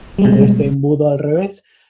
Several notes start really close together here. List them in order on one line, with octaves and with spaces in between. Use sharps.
G3 G#3 B2